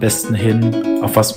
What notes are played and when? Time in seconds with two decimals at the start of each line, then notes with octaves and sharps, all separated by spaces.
0.08 E3 G#3
0.23 G#3 B3
0.39 B3 D#4
0.50 D#4 F#4
0.62 C#4 E4
0.72 C#4 E4
0.84 C#4 E4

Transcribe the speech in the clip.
besten hin, auf was